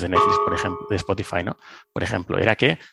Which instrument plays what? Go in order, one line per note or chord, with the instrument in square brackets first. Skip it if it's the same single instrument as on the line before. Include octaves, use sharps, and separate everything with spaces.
[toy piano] F#4 G#4 E5 A5 C#6 D#6